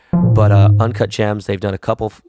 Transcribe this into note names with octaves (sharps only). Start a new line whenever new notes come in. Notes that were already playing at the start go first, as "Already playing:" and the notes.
F3
A#2
G#2